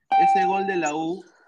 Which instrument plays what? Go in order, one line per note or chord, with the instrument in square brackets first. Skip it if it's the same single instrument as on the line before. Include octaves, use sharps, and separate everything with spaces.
[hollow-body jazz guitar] G5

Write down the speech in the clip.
Ese gol de la U,